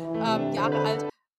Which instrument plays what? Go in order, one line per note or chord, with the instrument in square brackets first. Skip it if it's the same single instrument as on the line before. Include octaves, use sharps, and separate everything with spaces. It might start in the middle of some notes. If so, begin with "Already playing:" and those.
Already playing: [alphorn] E3
[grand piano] A3
[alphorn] C3
[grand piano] D4
[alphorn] D3 [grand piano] C5
[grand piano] B4
A4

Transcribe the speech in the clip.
ähm, Jahre alt